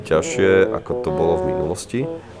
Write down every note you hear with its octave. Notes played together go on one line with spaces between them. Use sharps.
C#3
E3
B2
A2
B2
F#3
E3